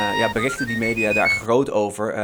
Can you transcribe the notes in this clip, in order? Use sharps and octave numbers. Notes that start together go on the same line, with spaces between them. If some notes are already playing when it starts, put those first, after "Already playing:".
Already playing: A#5
D#6
F6
G6
A#6
C#7
D#7
D#7
C#7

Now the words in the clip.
ja, berichten die media daar groot over.